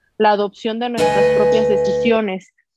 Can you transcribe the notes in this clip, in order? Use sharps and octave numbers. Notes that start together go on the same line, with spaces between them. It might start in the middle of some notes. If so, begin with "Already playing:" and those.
D2 A3 B4 D#5 F#5 G#5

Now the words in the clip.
la adopción de nuestras propias decisiones.